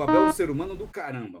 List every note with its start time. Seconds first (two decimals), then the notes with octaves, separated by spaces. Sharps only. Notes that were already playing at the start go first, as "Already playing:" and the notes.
0.08 D#4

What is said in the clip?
Abel é um ser humano do caramba,